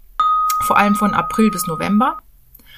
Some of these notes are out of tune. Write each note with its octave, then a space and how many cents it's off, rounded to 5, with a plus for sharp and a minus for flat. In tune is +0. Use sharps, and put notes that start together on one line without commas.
D#6 +10